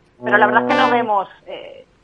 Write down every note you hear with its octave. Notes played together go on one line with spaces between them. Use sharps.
B2
D4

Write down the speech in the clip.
pero la verdad es que no vemos eh,